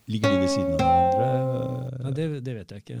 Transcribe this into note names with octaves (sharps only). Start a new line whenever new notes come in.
C#4
C4